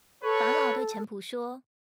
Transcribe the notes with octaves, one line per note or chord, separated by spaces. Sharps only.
A4 B4 C#5